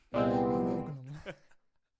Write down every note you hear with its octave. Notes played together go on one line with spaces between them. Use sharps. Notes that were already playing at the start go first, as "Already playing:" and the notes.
C2 A#2 G3 G#3 B3 C4